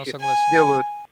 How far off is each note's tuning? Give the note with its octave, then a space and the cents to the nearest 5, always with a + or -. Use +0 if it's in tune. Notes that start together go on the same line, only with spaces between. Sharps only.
G#5 -5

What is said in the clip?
вещи согласен. делают.